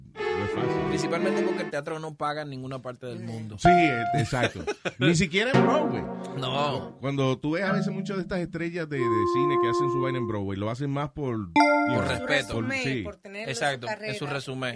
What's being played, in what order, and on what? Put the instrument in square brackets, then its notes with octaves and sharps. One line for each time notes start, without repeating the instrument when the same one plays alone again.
[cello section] F#4 G#4 A4
D#3 G3 E4 F#4 G4 B4
G#3 D#4 F4 F#4 A4
[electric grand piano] F5
[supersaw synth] C3 F#3 A#3
[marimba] D#3 F#3 G#3
[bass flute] F4
[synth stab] D4 F5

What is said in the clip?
no es fácil. Principalmente porque el teatro no paga en ninguna parte del mundo. Sí, eh, exacto. Ni siquiera en Broadway. No. Cuando tú ves a veces muchas de estas estrellas de, de cine que hacen su vaina en Broadway, lo hacen más por... you Por know, respeto. Su resumen, sí. por tener Exacto, su carrera, es su resumen.